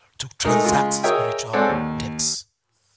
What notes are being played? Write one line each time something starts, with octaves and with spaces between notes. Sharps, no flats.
G#3 A3 D#4 G#4 A#4
C#3 G#3 F4
G#4 A#4 C#5 D#5 E5 G5
G#3 C4 A4 C#5 D5 F#5
D#2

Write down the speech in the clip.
to transact spiritual depths.